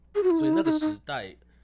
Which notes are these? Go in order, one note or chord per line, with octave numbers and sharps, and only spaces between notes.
G#4
F#4
E4
D#4
E4
E4
D#4
D#4